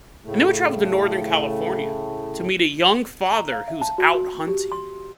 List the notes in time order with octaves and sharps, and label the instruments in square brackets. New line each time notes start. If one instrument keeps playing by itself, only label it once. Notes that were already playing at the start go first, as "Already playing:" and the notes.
[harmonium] A2 C#3 A3
[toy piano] A#5
F5
E5
A5
F#4
F#4
G4
C6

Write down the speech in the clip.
And then we travel to Northern California to meet a young father who's out hunting.